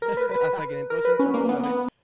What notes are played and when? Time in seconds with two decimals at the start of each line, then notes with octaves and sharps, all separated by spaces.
0.02 A#4
0.17 B4
0.31 B4
0.90 A#4
1.05 B4
1.19 C#4
1.34 A#3
1.49 B3
1.63 B3